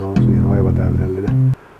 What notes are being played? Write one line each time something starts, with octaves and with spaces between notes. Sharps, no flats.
E1
C3